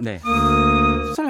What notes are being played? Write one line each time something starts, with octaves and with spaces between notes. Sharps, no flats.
D2 A#3 D#6